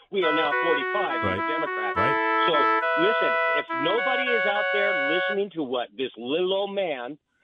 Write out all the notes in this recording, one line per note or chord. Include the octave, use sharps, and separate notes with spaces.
B4 E5
F#4 B4
F#4
E4
E4
F#4
E4 A4
E4 A4
B4 E5
E4
C#5 F#5
C#5 F#5
C#5 F#5